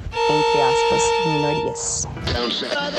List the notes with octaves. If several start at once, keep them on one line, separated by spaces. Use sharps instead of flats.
A#4 A5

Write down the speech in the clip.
entre aspas, minorias.